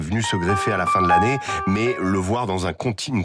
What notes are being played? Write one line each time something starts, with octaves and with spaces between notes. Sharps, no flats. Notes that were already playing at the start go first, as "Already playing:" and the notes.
A#5
G4
D6
G#5
G4
C#5